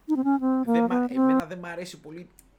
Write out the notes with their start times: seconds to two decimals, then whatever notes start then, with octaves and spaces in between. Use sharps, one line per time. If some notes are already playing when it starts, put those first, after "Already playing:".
0.08 D#4
0.16 C4
0.24 C#4
0.40 C4
0.66 A#3
0.90 B3
1.10 B3
1.15 C4